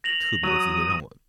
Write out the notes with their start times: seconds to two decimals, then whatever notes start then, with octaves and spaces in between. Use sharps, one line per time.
0.04 A#6 F7 F#7
0.43 F#3 D#6